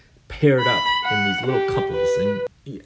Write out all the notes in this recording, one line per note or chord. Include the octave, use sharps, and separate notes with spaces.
B5
F#5
G4
B4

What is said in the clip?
paired up in these little couples. And